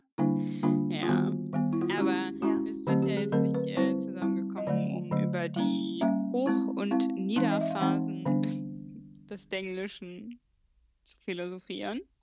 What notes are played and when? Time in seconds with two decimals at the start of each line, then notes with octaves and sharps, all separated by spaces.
0.18 D3 G3 A#3 D4 E4
0.63 D3 G3 A#3 D4 F4
1.03 F4
1.08 D#3 G3 B3 F#4
1.53 D#3 G3 B3
1.73 E4
1.81 F4
1.90 F#4
1.98 G#3 C#4 E4 G4
2.42 G#3 C#4 E4 F#4
2.87 D3 F#3 A3 C4 G4
3.02 G4
3.17 G#4
3.32 D3 F#3 A3 C4 A#4
3.54 B4
3.77 G3 C4 E4 C5
4.21 G3 C4 E4
4.58 D#5
4.67 D3 F#3 A3 D5
5.12 D3 F#3 A3
5.56 G3 A#3 C#4
6.01 G3 A#3 C#4 E5
6.46 G#3 C4 E4
6.91 G#3 C4 E4 F5
7.36 E3 G#3 C4 D#4
7.52 D#5
7.61 E5
7.70 F5
7.81 E3 G#3 C4 D#4 F#5
8.25 D3 G3 B3 D4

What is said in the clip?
Ja. Aber ja. wir sind ja Mhm. jetzt nicht äh, zusammengekommen, um über die Hoch- und Niederphasen des Denglischen zu philosophieren,